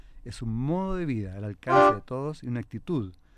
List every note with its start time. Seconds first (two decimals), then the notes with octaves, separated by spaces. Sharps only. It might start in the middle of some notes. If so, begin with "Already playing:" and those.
1.69 F4
1.72 G4
1.75 D4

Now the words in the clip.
es un modo de vida al alcance de todos y una actitud